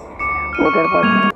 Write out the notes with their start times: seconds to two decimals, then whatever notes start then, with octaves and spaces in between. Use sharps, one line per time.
0.19 D6 C#7
0.53 F6 D#7
0.65 C#6
0.85 C#6
1.03 G3 G#3 A#3 G#6 F7